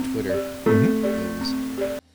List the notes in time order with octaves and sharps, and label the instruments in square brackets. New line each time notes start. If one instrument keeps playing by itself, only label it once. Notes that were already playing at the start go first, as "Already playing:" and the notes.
Already playing: [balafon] C4
G4 D5
[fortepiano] A3 [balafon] C4
[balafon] G4 D5
C4
G4 D5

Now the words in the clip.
Twitter. Mm-hmm. You know, it was